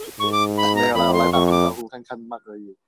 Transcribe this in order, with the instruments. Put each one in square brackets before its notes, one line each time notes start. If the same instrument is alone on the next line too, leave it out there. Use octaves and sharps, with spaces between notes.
[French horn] G#2 [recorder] C#6
[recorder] D6
B5
A#5
[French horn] F2 [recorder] B5
[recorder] C6
[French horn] F2 [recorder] C#6
[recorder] C#6
D6